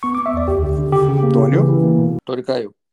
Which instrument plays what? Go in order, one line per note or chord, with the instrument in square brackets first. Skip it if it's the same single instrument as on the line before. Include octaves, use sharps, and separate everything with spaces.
[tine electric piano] B3 C#6
D6
B3
E5
E2 D5
D2 G4
D3
D3
C#3 G4
C#3
A#3
C#3
E3
E3
A#3
B2